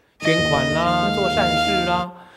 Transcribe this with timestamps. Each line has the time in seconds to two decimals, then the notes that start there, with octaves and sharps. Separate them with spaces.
0.22 D#3 D#5
0.38 D#2
0.54 D#2
0.70 D#2
0.86 D#3 F5
1.03 G#3
1.18 G#3
1.34 D#2
1.50 D#4
1.66 D#4
1.83 D#3